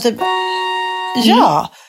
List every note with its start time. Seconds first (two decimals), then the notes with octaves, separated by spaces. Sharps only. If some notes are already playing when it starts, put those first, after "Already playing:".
0.21 F#4 A#5